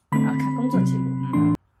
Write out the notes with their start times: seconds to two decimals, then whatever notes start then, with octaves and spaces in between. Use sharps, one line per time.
0.12 D3 A3 C4 B5
0.73 C3 F#3 C4
1.33 A2 E3 A3 D4 C6